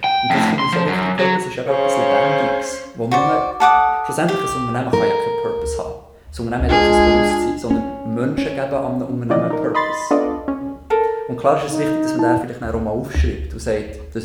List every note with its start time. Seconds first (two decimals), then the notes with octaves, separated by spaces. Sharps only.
0.04 G5
0.30 F2 A2
0.60 C6
0.73 F3
0.87 F#2
1.19 F#3
1.67 C#3 C#4 C5
3.11 F#4 C5 D5
3.60 A4 F#5 D6 D#6
4.29 G4
4.93 A#4
6.69 G#3 D4 F4 G#4
7.71 C#4
8.38 C#4
9.30 C#3 E3 F3 D5 D#5
9.50 D#4 A#4
9.75 D#5 B5 C6 A6
10.11 B3 D4 F4 A4 D5 D#5
10.48 C#4
10.90 A4 A#4
11.71 D#4
12.19 E4 A5